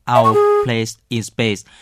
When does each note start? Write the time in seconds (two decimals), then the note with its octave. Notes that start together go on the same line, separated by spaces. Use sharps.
0.15 E5
0.24 C#6
0.33 G#4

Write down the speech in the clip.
Our Place in Space,